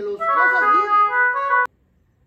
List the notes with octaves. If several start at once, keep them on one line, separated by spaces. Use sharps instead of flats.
E5
C#5
B4
B4
G#4
G#4
B4
C#5
B4